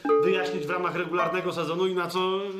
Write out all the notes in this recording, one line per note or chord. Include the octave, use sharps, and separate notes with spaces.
D4 A4
E5 C#6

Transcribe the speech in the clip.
wyjaśnić w ramach regularnego sezonu i na co